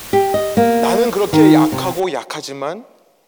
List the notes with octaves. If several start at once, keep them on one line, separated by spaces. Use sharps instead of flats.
G4
D#5
A#3
D#3
C3